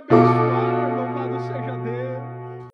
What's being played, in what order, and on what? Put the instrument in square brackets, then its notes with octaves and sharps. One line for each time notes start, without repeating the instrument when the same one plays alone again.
[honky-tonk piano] B2 F4 A4 D6